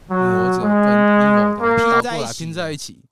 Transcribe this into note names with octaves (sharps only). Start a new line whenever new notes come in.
F#3
G#3
A#3